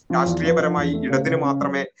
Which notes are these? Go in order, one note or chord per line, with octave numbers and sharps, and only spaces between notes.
F3
E2
F3
F3
E2
A3
C#3
C#3
C#4
F#3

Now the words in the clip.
രാഷ്ട്രീയപരമായി ഇടത്തിന് മാത്രമേ